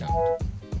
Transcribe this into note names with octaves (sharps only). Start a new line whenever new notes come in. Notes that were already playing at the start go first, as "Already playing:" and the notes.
B4 E5 G#5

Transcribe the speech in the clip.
なるほど。